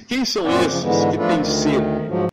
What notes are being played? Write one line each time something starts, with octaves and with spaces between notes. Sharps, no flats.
F#2 A#2 C4 C#4 D5 F#5
C#3 F3
G#2 D3 E3 G#3 B3
F3 A3 D4 F4 A4 B4
D2 D#3
G#2 F3 F#3